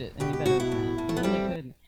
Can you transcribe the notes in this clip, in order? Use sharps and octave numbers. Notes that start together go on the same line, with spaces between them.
B2 G4
G4
B2 F#4
E4
A2
A2
A3
B3
G3 C4